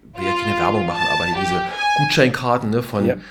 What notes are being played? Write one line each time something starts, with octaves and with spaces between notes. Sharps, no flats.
F4
A5
G4
G#5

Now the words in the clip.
will ja keine Werbung machen, aber hier diese Gutscheinkarten ne, von, ja.